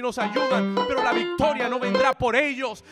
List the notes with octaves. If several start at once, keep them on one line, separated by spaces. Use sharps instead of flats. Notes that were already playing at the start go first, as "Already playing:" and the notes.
G#3
C5
G3
B4
A4
F4
A3
B3
G3
C5